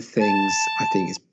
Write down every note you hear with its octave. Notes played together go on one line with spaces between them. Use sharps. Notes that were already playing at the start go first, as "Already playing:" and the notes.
A5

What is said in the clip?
things I think is